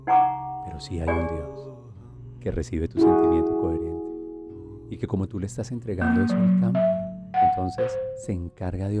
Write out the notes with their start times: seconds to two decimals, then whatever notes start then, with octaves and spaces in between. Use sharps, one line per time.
0.07 D#4 F#5 G#5 A#5 C#6 D6
1.07 G4 G#4 D5 G#5 B5
2.97 E4 F#4 G#4
6.02 A#3
6.30 F#3
6.75 E5
7.34 F#5
7.78 C5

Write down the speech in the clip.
Pero sí hay un Dios que recibe tu sentimiento coherente y que como tú le estás entregando eso al campo, entonces se encarga de